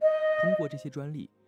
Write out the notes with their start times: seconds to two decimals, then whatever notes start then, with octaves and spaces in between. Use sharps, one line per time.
0.01 D#5